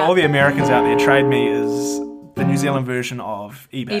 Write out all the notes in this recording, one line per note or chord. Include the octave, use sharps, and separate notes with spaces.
G5
G3 C#4 D5
A#3 D4 G#4 C#5 A5 A#5
F3 G3 A3 C4 C#4 G4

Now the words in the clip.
for all the Americans out there, trade me is the New Zealand version of eBay.